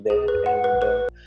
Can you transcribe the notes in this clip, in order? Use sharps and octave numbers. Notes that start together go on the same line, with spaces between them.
G#4
B4
F#5
B4
B4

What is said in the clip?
there and uh,